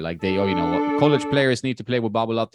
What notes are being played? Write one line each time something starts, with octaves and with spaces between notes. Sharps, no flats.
D4 A4